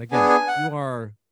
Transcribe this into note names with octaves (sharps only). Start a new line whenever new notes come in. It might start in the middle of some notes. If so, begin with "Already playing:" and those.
B3 D4 G#4 G#5
G#5
F#5